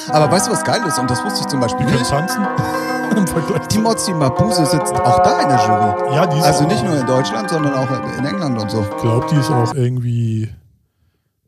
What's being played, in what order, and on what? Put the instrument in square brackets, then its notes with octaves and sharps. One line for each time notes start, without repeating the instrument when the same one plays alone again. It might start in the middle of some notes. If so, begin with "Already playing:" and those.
Already playing: [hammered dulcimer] D#4
B3
G3
D#4
D#4
D#4
D#4
B3
B3
G3
G3
B3
B3
C5
F4
C5
B3
D#3
D#3
C5
B3
D#3
D#3
F4
C5
C5
D#3
C5
D#3
F3
F3
F3
F3
G#3
F3
F3
G#3
F3
F3
F3
G#3
F3
G#3
F3
F3
G3
C5
D4
D4
G3
G4
G4
C5
G4
D4
C5
G3
C5
G4
D4
C5
D#3
D#3
D#3
D#4
B3